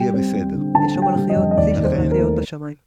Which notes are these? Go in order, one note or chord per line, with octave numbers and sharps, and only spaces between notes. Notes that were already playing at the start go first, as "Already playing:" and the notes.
Already playing: G3 G5
C4
G3
D3
D3 A5
G3
G5
G3
D#5
F2
D#5
D#2 D5
D#2
C5
D#2
A#4
A3